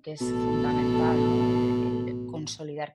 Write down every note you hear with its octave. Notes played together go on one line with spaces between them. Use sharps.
A1 B2 A4